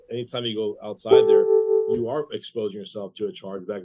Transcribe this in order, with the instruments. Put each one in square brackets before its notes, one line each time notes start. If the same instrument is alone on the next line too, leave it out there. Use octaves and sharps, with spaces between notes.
[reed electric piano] G4 A4